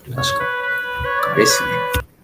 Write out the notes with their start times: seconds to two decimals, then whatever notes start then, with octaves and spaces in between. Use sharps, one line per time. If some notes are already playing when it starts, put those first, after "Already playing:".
0.18 C#5
0.40 B4
0.62 B4
1.05 C#5
1.20 D5
1.35 C#5
1.50 B4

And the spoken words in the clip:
確かに。あれですね。